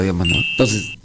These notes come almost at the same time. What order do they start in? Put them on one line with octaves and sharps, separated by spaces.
F7 E7 G7